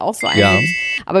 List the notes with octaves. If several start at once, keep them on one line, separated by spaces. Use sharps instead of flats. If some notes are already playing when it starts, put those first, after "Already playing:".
C7
F#7
B6
C#7
E7